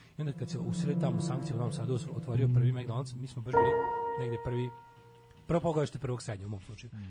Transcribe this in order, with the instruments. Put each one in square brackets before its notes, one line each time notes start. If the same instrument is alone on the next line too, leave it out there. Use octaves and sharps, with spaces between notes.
[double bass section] D3 E3 F3
[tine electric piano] B2
[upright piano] A#4 A#5